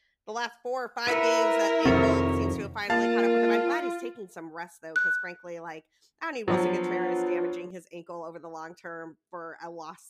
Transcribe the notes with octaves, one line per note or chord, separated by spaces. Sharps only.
E4 A#4 B4 E5 F#5
F2 C3 D#3 F3 C4 C#5
A#3 F4 F5 A5 A6
F#6
F3 F#3 B3 D4 F4